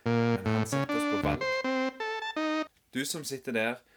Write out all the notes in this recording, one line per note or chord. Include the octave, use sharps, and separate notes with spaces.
A#2
A2
C#3
D4
D2
C5
C4
A4
A5
D#4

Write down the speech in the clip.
men han setter oss på valg. Du som sitter der,